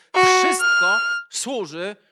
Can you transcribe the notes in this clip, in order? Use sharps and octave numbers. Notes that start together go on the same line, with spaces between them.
F#4
F6